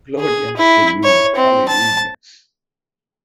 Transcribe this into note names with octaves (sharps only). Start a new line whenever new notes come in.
G#4
E4
C#5
C4
A5